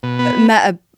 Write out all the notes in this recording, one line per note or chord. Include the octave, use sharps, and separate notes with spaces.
B2
B3